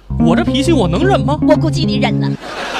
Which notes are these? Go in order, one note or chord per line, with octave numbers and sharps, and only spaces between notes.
C2
A#3
C2
C3 C4
C2
C4
C2
C#3 C4
D#2
D#2 C#4
C#3 C4
D#2
G#3
C#3
C#3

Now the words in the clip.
我这脾气我能忍吗？我估计你忍了。